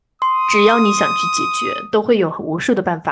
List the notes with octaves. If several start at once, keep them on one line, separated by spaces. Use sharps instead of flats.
C6 D#6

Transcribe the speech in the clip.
只要你想去解决，都会有无数的办法。